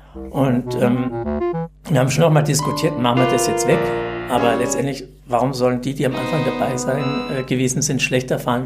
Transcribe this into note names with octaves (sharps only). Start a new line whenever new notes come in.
C2
C#4
A3
B2
G#3
C4
A#2
D2
F4
E3
F4
D4 B5 C6
F4 A#4 B4 D6
A#1 D5
G3 C#4 G#4 C#5
B3 D#4 C5
G#3 E6